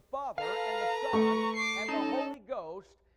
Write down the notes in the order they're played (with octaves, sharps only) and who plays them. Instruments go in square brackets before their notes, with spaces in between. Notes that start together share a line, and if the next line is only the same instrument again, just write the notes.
[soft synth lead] A4 [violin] B4 A#5 [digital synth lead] F5
[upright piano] A3 [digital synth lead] C#6
[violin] D6 C7
[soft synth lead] C#4 [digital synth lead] D#4 [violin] A4